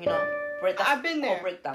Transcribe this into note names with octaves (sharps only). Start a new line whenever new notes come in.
D5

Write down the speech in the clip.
You know, break, that's I've been there, breakdowns.